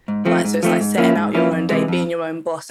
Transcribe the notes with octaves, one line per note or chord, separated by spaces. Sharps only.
G#2
F3 A3 C4
G#2
F3 A3 C4
G#2
F3 A#3 C#4 E4
G#2
F3 A#3 C#4 E4
F2
C3 E3 G#3
F2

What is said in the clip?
Like, so it's like setting out your own day, being your own boss.